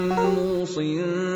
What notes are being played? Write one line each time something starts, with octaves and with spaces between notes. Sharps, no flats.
F#4
A#4
G4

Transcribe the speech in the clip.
موص